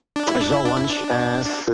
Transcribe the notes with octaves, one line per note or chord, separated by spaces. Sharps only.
D4
E4
D4
E4
D4
E4
D4
D4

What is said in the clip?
Żołądź e, z,